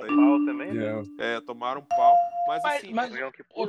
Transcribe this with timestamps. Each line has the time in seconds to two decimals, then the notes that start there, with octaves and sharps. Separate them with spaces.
0.09 D4
1.91 F5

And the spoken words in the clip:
treta aí. um pau também, né? É. É, tomaram um pau. Mas, Mas- assim, mas- Yom Kippur.